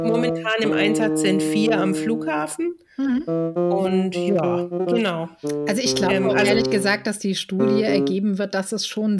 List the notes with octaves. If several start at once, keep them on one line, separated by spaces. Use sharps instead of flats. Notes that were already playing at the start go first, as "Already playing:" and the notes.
Already playing: E3
D3
D#3
E3
F3
F#3
F3
F3
F3
F#3
F3
D3
C3
C3
C#3